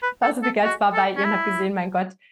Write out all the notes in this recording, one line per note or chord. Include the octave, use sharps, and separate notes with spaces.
B4
A4
A4
F#4
A4
C#4
E4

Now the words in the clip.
war so begeistert bei ihr und habe gesehen, mein Gott,